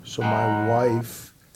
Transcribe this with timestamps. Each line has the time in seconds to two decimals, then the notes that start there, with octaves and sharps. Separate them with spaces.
0.21 G3 G#3 F#5 A#5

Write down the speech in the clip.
So my wife